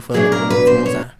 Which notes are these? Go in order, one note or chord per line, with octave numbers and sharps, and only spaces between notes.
B2 F#3 A3 D4 G#4
A#4
B4
C5
C#5